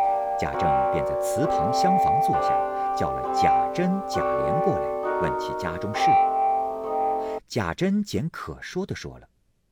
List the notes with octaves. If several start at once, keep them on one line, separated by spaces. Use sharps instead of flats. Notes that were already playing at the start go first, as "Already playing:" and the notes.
Already playing: A#3 D4 G4
C4 F#4 A#4 D5
A3 C4 G4
D4 G4 C5
G3 C4 G4
C4 F#4 A4 D5
D#4 F#4 A#4
A3 C4 G4
A3 C4 D#4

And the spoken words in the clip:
贾政便在祠旁厢房坐下，叫了贾珍、贾琏过来，问起家中事务。贾珍简可说的说了，